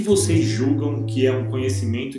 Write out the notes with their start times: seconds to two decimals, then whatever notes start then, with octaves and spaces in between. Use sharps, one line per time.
0.12 G2
0.32 A2
1.59 G2